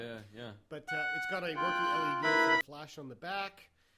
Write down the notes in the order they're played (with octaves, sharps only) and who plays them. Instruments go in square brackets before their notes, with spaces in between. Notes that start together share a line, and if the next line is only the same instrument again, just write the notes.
[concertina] F#5
[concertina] F4 [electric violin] G5 F#6
[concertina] E4 A#4 B4 [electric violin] B5